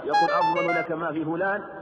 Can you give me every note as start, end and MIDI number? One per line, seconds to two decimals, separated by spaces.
0.13 0.27 80
0.28 0.38 74
0.40 0.54 81
0.55 0.67 73
0.68 0.83 77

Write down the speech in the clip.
يقول أضمن لك ما في فلان